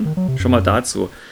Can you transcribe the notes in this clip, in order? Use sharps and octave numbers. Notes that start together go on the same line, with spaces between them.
D#3
F#3
C3
F#2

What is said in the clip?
Yeah. Schon mal dazu.